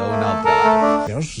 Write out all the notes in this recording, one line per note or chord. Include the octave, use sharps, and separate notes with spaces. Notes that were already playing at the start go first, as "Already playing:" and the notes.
Already playing: A#3
A3
A4
A4 A#4
A3
D4